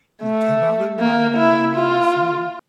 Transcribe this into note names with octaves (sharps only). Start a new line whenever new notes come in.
A3
A#3
E4
F4